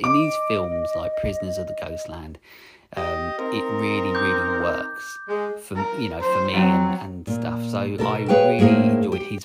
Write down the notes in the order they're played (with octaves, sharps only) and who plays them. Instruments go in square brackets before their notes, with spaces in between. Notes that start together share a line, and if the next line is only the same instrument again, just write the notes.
[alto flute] D#5 [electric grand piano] D6
[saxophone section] G4 D#5
C4 D#4 A#4
[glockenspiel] D6 G6
[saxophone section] G#3
[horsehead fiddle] A#4
C5
F#3 C4
[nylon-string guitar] A#2
B2 A4 A#4
G#4 B4 C#5 F5 G5
A2 A#3 G#4 A#4 C5
G4